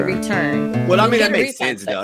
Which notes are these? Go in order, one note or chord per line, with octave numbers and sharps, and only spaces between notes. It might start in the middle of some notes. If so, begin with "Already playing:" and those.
Already playing: D4
A3
D3
A3
B2
A3
A3